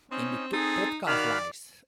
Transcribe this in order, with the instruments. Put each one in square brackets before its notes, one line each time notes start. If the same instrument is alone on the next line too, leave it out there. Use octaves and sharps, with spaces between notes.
[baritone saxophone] C4 [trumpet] C#4 [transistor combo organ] D#4
[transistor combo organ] C4 A4 [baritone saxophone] D#4 [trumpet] G#4
[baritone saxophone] D#3 [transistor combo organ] F#4 F5 B5 [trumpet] D5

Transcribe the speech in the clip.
in de podcastlijst.